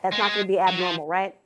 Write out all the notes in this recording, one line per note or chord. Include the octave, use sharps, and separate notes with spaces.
G#3
A#3
G#3
F#3
F3